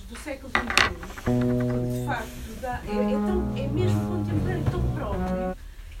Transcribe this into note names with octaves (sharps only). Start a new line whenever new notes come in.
B2
G#3
B1
G#2
F#1
B1
F#3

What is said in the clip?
do século XXI, porque de facto dá, é, é, tão, é mesmo contemporâneo, tão próprio,